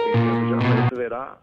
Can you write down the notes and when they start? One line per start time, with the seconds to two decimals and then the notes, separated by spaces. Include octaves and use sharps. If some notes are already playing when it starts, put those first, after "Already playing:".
Already playing: A#4
0.14 A#2
0.61 B2